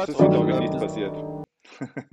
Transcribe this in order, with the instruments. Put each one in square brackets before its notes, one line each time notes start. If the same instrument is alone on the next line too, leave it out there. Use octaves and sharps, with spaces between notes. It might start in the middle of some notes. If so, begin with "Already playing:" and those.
[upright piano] G2 D#3 F#3 A3 D5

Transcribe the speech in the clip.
Also, es ist, glaube ich, ähm, nichts passiert.